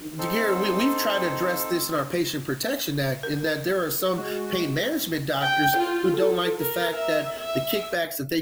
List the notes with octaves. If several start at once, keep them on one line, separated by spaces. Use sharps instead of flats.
C4 D#4 A4 C5
A#4
G#3 F#4
G5
F4
A4
A#4
E5
E5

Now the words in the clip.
Gary, we, we've tried to address this in our Patient Protection Act in that there are some pain management doctors who don't like the fact that the kickbacks that they